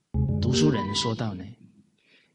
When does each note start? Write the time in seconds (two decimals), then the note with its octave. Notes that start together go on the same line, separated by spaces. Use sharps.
0.14 D#2 C3 G#3
0.29 F#2 D3 G#3
0.53 A#3 G4
0.74 B5